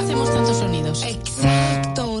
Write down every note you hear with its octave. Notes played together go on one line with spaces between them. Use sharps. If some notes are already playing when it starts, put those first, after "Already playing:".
Already playing: A#2 G4
A#4
D5
A#4
C#3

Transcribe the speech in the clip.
hacemos tantos sonidos. Exacto,